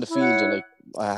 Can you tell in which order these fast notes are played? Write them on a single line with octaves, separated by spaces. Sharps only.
E4 C#5 F#5